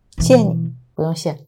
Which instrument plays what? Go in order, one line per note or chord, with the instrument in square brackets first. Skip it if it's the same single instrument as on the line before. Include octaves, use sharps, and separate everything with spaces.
[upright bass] B2 E3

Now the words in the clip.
谢谢你。不用谢。